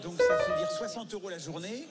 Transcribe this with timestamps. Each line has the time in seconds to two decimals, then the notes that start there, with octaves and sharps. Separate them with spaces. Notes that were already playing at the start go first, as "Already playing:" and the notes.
0.19 B4
0.29 D#5
0.40 D5
0.50 D#5